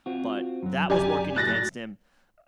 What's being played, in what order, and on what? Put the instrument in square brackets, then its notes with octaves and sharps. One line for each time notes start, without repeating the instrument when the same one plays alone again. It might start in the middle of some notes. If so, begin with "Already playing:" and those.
[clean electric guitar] C4 F4 F#4
F#2 F#3
[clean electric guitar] F#2 A#5 [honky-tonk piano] G4 D5 G#5
[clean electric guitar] A2 F#4 [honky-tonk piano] F#6 A6 A#6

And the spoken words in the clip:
But that was working against him